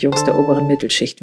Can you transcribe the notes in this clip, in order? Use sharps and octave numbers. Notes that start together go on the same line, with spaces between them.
D3 A4 C5 A5